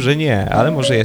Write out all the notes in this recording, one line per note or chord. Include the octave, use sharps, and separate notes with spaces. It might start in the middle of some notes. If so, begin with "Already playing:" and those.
Already playing: D#3 A#3 C#4
D#3 A#3 C#4 D#5
C#5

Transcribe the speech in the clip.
że nie, ale może ja